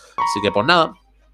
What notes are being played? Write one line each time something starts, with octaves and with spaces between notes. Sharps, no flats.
A#5 B5 C#6